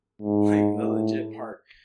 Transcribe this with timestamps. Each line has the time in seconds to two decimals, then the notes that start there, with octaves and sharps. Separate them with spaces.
0.22 G#2
0.73 A2